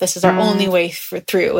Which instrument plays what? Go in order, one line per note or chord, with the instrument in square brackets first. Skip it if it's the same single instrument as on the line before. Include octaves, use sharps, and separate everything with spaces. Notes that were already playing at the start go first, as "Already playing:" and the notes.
[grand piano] F#3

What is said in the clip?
This is our only way through.